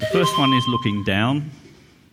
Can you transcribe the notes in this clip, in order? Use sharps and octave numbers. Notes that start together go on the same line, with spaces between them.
D#5
G4
C6
C6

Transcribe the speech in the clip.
The first one is looking down.